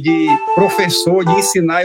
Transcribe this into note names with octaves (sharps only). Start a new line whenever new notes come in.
G4
A5
A4 A5
G4
F4 A4
G4 B4 A5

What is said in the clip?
de professor, de ensinar.